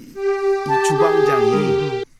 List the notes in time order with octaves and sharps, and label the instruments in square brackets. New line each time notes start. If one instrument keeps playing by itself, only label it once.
[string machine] G4
[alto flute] A5
G#4
A#4